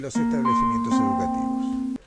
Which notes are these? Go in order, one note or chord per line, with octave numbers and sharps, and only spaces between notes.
A#3
C6
C4